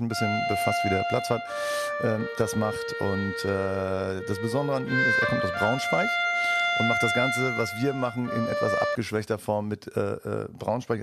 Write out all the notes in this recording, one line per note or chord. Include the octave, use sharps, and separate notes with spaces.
F5
D5
A#4
A#4
C5
D5
F5
D5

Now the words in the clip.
ein bisschen befasst, wie der Platz hat, äh, das macht. Und äh, das Besondere an ihm ist, er kommt aus Braunschweig und macht das Ganze, was wir machen, in etwas abgeschwächter Form mit äh, äh, Braunschweig,